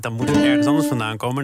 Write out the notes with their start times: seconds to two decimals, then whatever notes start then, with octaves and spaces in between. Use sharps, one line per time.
0.22 D4
0.28 D3
0.34 D4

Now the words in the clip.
dan moet het ergens anders vandaan komen.